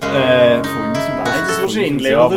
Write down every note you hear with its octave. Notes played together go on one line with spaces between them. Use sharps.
F#2 C#3 G#3 C#4
D#4
E4
F#4
A4